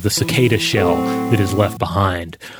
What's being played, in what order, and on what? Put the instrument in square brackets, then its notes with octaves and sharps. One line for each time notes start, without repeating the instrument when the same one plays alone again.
[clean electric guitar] E3
[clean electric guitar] A2 F#4 [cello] F#3 C4 [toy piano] G4 A4 C5